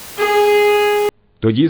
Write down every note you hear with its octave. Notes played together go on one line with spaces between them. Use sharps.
G#4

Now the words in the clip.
Тоді